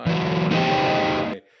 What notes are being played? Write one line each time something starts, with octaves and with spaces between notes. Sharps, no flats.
E3 F#3
A#3 D#4 G4 C5 D#5 G5